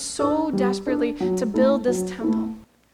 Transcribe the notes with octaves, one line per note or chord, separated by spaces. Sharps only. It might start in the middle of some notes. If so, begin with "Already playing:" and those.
D4 A4
G3
D4 A4
F#3
A3 E4 A4
F#3
A3 E4 A4